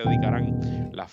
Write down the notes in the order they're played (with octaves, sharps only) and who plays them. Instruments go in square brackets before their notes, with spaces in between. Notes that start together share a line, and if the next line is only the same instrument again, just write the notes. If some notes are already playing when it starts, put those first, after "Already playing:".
[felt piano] D#1 A1 B2 G5